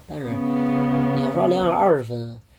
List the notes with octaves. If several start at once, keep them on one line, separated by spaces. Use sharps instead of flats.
C#3 B3